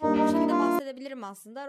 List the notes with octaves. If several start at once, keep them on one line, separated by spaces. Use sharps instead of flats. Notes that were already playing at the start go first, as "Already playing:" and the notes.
G3 A#3 D4 D#4
D#4
E4
F4